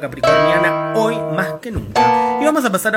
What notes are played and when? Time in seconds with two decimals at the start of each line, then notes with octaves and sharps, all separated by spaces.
0.23 D#3 E4
1.96 A#3 B3 A5